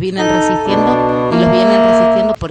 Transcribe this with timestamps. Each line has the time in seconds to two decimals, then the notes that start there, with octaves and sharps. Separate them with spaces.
0.18 D#4 A4
0.68 B2 D4
1.32 A#3 E5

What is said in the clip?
vienen resistiendo y los vienen resistiendo por